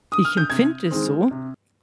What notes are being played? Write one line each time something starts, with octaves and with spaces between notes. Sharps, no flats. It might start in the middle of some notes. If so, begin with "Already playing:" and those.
D#6
F6
G6
C3 G#6
D#3 G#3 C4
C3